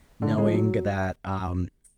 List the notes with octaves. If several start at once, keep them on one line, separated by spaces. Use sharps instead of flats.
D3
A3
G#3
F3
F#3